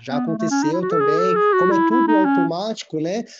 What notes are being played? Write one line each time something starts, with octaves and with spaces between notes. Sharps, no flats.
B3
A3
A3
C#4
D#4
E4
F#4
A4
G#4
A4
G#4
F#4
E4
E4
D#4
C#4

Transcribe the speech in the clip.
Já aconteceu também, como é tudo automático, né?